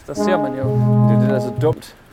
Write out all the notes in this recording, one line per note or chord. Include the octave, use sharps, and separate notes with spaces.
G#3 D4
B2 G#3
B3
B2